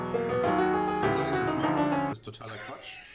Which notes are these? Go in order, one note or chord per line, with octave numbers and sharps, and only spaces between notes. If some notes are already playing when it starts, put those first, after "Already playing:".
Already playing: E2 B2 F#3
A#3
B3
D#2 D#3 F#3 F4
F#4
G#4
G#4
D2 C#3 E3 G4
G4
F#4
D#4
D2 D3 F3 D#4
D4
C#4